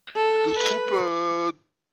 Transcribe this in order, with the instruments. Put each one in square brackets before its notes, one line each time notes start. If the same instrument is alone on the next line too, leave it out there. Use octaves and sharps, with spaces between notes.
[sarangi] A4
B4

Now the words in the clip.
de troupes. euh,